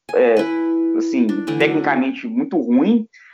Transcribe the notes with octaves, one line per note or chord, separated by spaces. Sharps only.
G#5
E4 B4
D4
D3 E3 A3 D4
F#3